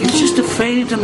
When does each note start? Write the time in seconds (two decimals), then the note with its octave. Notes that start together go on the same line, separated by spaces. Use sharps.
0.04 B3
0.14 D#4
0.23 F4